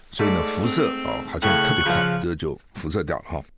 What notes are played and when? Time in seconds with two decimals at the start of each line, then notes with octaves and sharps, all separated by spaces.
0.19 G#2 A3 D5
0.61 C4
1.42 A2 C#3 C#6 F#6
1.86 C#3 F3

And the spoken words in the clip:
所以呢，辐射哦，好像特别快，热就辐射掉了哈。